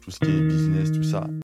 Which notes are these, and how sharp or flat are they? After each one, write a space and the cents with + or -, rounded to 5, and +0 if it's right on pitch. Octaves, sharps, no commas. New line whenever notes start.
D#3 +5